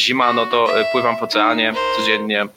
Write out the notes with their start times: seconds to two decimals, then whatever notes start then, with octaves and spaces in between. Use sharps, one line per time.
0.21 F#4
0.66 E5
1.32 D#4
1.72 A#4 C5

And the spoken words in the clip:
zima, no to pływam w oceanie codziennie,